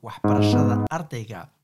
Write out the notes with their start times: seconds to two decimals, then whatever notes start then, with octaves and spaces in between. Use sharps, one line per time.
0.24 G#2
0.38 G#2
0.53 B3